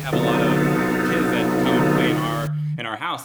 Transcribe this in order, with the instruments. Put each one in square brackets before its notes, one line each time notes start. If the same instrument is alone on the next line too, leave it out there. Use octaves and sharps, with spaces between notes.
[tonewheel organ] C3 F#3 B3 D#4 F4 A4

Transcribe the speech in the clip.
have a lot of kids that come and play in our in our house.